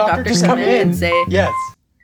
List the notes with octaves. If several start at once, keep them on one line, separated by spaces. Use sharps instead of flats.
F2
F3
B3
G4
F3
F2
C6
F#2
C6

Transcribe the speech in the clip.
doctor, just come, in, in and say, "Yes,